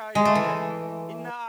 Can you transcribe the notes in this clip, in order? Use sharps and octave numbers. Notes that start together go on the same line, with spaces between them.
G#3
A3
E3